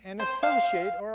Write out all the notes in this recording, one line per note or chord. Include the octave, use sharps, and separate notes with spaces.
C5
F5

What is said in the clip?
an associate or